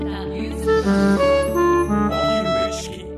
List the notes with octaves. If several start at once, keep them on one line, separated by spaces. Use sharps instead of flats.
A4
G3
C#5
F4
G#3
E5
E5